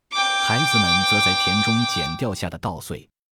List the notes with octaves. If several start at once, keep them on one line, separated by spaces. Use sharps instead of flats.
G5 D6